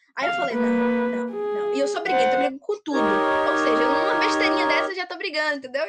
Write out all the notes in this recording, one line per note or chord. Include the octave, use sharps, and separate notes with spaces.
F5
A#3 B4
G#4
C5 F#5
D#4 G4 A#4 C#5